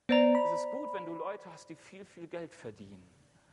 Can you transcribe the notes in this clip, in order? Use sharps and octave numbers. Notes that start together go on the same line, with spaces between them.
B3 C5 D5 A#5
B5